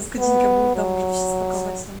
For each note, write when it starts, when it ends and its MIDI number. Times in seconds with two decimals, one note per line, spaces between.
0.19 0.73 59
0.76 1.83 54